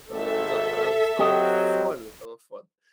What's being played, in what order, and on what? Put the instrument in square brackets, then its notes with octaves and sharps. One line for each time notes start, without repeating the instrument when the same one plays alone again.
[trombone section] G#1 [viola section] A4 E5
[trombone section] F#3 C4 [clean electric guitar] G4 D#5